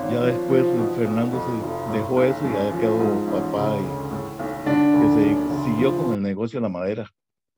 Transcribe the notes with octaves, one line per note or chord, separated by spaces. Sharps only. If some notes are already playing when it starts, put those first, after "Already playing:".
Already playing: G#1 C#4
F3
F3
B2
B1
F2
F1
A2
B1
F#2
F3
G#2
A1
C#3
D2
A2
B1
D3 D4
D2
F#2
F#1
F3